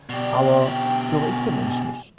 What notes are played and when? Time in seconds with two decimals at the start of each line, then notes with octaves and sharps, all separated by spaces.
0.09 B2 G4 D5
0.71 G5
1.20 G#5